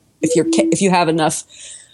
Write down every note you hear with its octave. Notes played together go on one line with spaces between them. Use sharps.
D#4
B4
A#4
E4